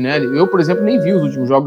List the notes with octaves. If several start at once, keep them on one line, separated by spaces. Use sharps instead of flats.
F#4 A#4 B4
G#3 C#5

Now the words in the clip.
né? Eu, por exemplo, nem vi os últimos jogos